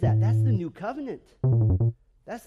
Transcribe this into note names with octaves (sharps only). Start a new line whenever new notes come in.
A#2
A2
C3
A#2
A2
F#2
A#2